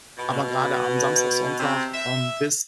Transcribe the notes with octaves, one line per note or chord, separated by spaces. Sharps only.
B2
C3
E5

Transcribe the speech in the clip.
aber ja. gerade am Samstag, Sonntag ähm, bis